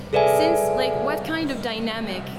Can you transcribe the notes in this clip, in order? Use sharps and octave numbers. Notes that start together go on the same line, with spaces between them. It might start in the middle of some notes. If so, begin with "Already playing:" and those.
G#4 A4 B4 D5 E5 G#5